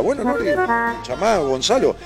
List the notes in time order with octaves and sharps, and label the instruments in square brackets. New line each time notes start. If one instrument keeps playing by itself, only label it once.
[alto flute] B3
A#4
D5
F#4
A#3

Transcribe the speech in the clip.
Bueno, Lore, llamá, Gonzalo.